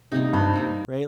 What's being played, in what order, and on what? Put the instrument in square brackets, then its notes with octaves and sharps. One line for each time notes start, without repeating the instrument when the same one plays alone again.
[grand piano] C3 [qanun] G3 A#3 D#4
[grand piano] G2 [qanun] C3
[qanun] G3 A#3 D#4